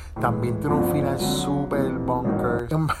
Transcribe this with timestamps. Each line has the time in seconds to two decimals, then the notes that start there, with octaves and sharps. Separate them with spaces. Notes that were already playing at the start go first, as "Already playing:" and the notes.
0.16 A2 E3 G#3
0.68 G1 F2 D3 F3
1.20 F2 D3 F#3
1.72 F2 C3 E3
2.25 A1 A2 F#3 A#3 D#4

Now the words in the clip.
también tiene un final super bunker.